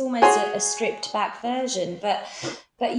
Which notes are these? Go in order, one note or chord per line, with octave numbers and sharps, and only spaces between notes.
F#4 G#4 C#5 G#5 C6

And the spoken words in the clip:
almost a, a stripped back version but but